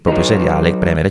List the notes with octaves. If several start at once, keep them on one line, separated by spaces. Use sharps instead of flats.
F#3 D#4